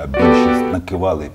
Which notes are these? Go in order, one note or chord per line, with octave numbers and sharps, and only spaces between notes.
B3 F#4 G4 A4 D5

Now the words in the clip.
а більшість накивали